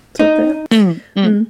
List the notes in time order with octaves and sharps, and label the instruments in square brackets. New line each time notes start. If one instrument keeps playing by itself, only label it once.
[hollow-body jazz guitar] D#4